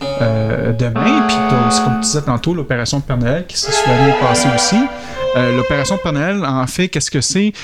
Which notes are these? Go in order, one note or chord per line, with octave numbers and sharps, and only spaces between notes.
C#3
A3 G#4 C#5 F#5
G#4 A4 E5 F5 G#5 A5
B3 B4 D5 F5 G5
C5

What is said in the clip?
Euh, demain. Puis tu as aussi, comme tu disais tantôt, l'opération Père Noël qui s'est super bien passée aussi. Euh, l'opération Père Noël, en fait, qu'est-ce que c'est?